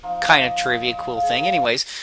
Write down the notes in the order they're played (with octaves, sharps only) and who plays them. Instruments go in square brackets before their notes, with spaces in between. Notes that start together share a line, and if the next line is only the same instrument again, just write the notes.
[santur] F3 C4 D#4 F4
D5
D#5
D#5
D#5
F5
G#4
F3 A#3 F4 G4